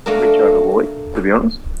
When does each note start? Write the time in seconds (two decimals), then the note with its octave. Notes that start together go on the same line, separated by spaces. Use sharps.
0.06 A3 A#3 D4 F#4 A#4